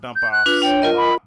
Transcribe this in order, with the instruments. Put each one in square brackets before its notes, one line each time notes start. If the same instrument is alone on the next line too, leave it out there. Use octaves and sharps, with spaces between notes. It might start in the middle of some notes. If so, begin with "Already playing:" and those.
[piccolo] G6
F#6
[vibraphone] D4 F4 B4
[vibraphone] D4 C#5 [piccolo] G5
[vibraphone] F4 A#4 D#5
[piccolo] B5